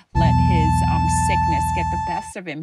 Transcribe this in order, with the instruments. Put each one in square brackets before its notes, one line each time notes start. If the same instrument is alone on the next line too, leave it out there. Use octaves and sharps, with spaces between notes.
[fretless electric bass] B1 E2 [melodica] A5